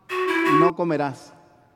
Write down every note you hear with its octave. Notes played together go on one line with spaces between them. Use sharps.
F#4
E4
F#4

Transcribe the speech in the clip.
no comerás.